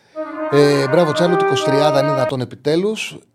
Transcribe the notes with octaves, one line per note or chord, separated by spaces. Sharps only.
D#4
D4
F4
D#4
F4
G4
F4
D4
D#4
F4
D4
D#4
G4
D#4